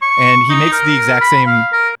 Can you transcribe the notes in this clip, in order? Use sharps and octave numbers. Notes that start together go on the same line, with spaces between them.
C#6
D#4
A#4
B5
F5
A#4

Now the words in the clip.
and he makes the exact same,